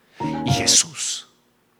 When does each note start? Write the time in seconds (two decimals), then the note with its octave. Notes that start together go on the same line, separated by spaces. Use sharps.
0.20 D#2 D#3 C#4 A#5
0.34 G#5
0.48 F5
0.54 A#2 A#3 C#4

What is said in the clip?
Y Jesús